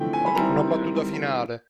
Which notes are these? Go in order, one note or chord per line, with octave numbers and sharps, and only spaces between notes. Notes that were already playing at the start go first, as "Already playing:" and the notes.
Already playing: D3 F3 A3 C4 E4 G5
G#5
B5
D#3 G3 C4 E4 A#5